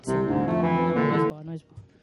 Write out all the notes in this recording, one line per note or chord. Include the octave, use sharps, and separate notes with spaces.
C2 C3
D2 G#2
F2 A3
E3
A#2 D3
D3 E3